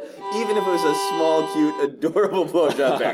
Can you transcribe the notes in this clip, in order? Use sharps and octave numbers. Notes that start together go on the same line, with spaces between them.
G4 B5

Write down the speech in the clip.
Even if it was a small, cute, adorable blowjob bear.